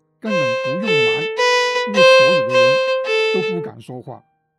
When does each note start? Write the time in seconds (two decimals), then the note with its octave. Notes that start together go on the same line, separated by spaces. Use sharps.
0.27 C5
0.84 A4
1.38 B4
1.94 C5
2.50 C5
3.06 A4